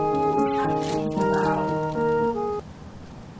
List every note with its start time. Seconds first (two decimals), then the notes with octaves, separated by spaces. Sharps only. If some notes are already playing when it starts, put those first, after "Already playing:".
Already playing: D#3 G#4 G#5
0.12 C#4
0.38 C#4
0.64 D#3
0.90 D#3
1.16 G3 A#4 A#5
1.42 D#3 G#5
1.55 A#4 A#5
1.69 D#3
1.94 A#3 A#4 A#5
2.21 A#3
2.34 G#4 G#5